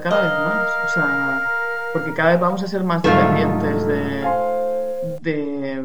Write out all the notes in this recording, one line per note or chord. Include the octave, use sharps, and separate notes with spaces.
A#4 D#5 F5
C2 G#2 D3 F#3 A3 D#4 F4
A4
C5 F5 G#5 C6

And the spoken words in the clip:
cada vez más o sea porque cada vez vamos a ser más dependientes de,